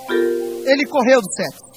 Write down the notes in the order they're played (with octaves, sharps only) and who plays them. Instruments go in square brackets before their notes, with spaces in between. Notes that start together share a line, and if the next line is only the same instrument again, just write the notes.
[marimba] B3 F4 G4 A4 A#4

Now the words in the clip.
Ele correu do sexo.